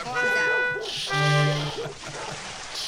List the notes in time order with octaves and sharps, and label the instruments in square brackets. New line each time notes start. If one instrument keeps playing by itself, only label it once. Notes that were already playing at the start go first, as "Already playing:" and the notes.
[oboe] B4
[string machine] D3 D5 C6 [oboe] G4